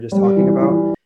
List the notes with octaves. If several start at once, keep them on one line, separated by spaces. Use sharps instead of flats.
G3
E3
E3